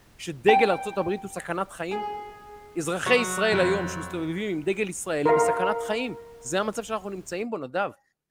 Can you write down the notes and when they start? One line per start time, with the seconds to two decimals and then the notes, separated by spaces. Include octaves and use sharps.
0.48 G5
1.91 G#4
3.06 F#3
3.52 F2
5.25 A#4 F5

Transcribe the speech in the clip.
שדגל ארצות הברית הוא סכנת חיים? אזרחי ישראל היום שמסתובבים עם דגל ישראל הם בסכנת חיים. זה המצב שאנחנו נמצאים בו, נדב.